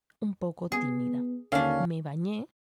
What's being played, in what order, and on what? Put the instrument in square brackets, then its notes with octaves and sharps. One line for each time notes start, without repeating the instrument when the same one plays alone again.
[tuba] B3 [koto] G#4
[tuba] D#2 [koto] D3 D4 [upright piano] C#4 F5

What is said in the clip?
un poco tímida. Me bañé,